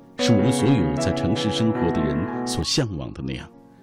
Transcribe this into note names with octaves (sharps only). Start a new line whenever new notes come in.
B3 C#5
C#3
C#3
C#3
E3 E5
C#3
E3
E3
B2
A3
A3
B2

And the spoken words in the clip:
是我们所有在城市生活的人所向往的那样。